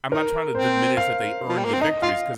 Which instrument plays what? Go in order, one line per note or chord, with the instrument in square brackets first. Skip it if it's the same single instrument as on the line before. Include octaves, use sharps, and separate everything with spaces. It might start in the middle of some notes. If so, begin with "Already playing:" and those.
[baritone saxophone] D#4 [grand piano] A#4
[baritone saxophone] C4 [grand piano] C5
[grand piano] F5
[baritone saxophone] F3
G3
A#3
C4
[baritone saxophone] D#4 [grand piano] D#5
[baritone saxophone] F4 [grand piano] F5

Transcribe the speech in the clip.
I'm not trying to diminish that they earned the victories because